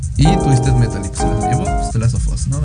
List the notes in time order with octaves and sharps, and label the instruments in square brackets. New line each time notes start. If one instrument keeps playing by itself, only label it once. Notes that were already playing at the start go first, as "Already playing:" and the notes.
[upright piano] C3 D#3 F#3 A3 G5
F#2 C#3 E3 G#3 G5
F#5
F5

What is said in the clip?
Y Twisted Metal. Y pues se las llevó pues, The Last of Us, ¿no?